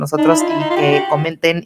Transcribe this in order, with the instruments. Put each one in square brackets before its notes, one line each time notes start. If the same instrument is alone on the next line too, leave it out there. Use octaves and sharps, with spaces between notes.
[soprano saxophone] D4 [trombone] D#4
[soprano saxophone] E4
F4
E4
D#4
F4
G4
F#4
G4